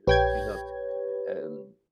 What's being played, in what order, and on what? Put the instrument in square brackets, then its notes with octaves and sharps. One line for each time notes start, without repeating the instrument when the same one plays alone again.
[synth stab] A#1 G5 G#6 [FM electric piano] G4 B4 C#5